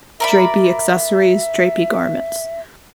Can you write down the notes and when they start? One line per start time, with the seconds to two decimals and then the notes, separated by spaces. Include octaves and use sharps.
0.20 A#4 D5 E5 B5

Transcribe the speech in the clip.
drapey accessories, drapey garments.